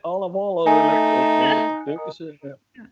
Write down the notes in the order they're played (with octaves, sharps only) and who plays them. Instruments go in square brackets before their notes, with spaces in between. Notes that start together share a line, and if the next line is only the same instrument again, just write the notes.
[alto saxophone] A3 [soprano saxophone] D#4 [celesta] G#5